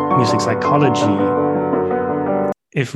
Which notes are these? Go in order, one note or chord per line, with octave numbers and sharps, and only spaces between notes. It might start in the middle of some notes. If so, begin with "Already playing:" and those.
Already playing: G2 D3 B3 C6
F#3 C#6
G2
B3
D3 C6
F#3
G2
B3
D3
F#3
F#2
B3
D3
G3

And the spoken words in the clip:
music psychology, if